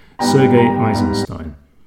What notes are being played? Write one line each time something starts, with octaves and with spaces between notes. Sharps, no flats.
G#2 G3 B3 G5 A#5
G5 A#5
G#2 G3 B3